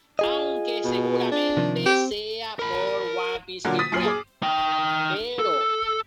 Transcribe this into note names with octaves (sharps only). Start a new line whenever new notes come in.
F4 G#4 D#5
B2
D4
C3 D#3 F3
C4 G4
A#4 B5
A#2 D3 F#3 A#3 F4
D#6 A6 B6 D#7
F#2 A#2 F6 C7 F#7
G#4 D6
D#4 G5
A4